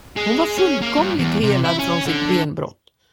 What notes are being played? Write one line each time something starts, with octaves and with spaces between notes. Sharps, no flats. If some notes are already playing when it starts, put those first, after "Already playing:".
G#3
C#4
A#3
G2
E2
C3
E4
C#4
D3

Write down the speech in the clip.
Hon var fullkomligt helad från sitt benbrott.